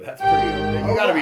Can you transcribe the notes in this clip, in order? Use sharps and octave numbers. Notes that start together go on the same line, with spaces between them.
A1 G#2 D#3 G4 G5